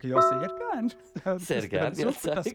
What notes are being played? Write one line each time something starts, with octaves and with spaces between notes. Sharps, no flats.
F#4 E5 E6